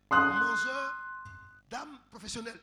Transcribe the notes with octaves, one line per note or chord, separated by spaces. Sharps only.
C6 D#6 F#6